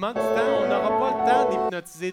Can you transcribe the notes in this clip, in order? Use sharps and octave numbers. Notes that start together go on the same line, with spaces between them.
A3 C#5
C#5
C#4
C#5
B3
A3 E5
A5
A5
F#3
A3 F#5
B4
A4
F#4